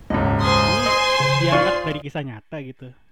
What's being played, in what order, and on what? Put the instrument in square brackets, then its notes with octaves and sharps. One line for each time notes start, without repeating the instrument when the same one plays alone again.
[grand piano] D#1 G#1 C#2 [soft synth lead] D#5
[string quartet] C5 G#5 C6 [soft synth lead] D#6
[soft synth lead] D#5 [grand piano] D#6
[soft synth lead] C#3
[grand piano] F4 F5 C#6 [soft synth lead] D5